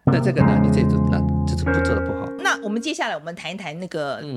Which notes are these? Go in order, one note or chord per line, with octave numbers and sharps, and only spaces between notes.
C3 A#3
E2 C#3 F3 G#3
C#4 A#4 C5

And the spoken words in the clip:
那这个呢，你这就拿就是不做的不好。那我们接下来我们谈一谈那个